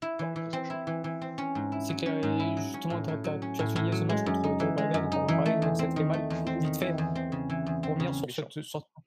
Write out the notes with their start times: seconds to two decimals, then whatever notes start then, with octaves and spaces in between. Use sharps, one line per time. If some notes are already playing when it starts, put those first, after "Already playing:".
0.02 E4
0.19 E3
0.36 E3
0.53 C4
0.70 E4
0.87 E3
1.04 E3
1.22 C4
1.38 C#4
1.55 G#2
1.72 E4
1.89 F#3
2.06 C#4
2.23 G#2
2.40 E4
2.57 F#3
2.74 C#4
2.90 A2
3.08 A2
3.24 F#3
3.42 C#4
3.59 A2
3.76 A2
3.92 F#3
4.09 G#3
4.26 F#2
4.44 D#4
4.60 E3
4.78 G#3
4.94 F#2
5.12 D#4
5.28 E3
5.46 A3
5.62 E2
5.79 C4
5.96 D#3
6.13 A3
6.30 E2
6.47 C4
6.64 D#3
6.81 E3
6.98 E2
7.15 C4
7.32 C#3
7.50 E3
7.66 E2
7.83 C4
8.00 C#3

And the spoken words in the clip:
Enfin, il est presque champion. C'est clair, et justement, tu as souligné ce match contre Braga, donc on va parler, même si ça te fait mal, vite fait, hein, pour revenir sur cette, sur